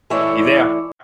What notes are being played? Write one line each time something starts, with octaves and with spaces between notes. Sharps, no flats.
E3 A3 E4 C#5 D5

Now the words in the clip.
idea.